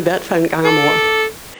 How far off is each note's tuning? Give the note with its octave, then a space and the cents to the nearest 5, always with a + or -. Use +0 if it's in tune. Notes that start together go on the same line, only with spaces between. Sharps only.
A4 -5 D6 +0